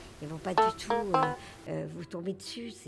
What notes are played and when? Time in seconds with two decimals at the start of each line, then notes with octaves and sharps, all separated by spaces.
0.58 A3
0.90 A#3
1.14 C4
1.23 B3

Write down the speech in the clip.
Ils vont pas du tout euh, euh, vous tomber dessus.